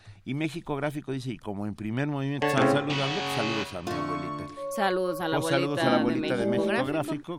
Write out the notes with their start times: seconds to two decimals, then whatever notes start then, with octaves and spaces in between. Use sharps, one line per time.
2.42 D3 C#5 A5
2.58 A2 C#3 C4 C#4
2.90 C#3 F#4
3.87 D3 A3 F4 C#6
4.56 C#5 C#6
5.80 A3 B3 C#4 E4 F4
6.21 G3 C#4 F#4
6.37 G#3 A3 E4 G4 D5 D#5
6.77 D4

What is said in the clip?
Y México Gráfico dice, y como en primer movimiento están saludando, pues saludos a mi abuelita. Saludos a la abuelita, saludos a la abuelita de México, Gráfico.